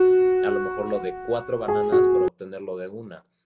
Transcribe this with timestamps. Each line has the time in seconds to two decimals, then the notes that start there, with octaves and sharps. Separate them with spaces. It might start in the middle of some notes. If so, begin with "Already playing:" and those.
Already playing: F#4
1.68 G#4
1.92 F#4